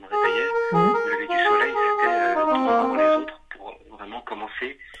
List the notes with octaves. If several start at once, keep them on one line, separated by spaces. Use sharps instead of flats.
G#4
A#4
A#4
G#4
A#4
F4
G#4
A#4
G#4
G#4
F4
D#4
D#4
C4
A#3
C4
D#4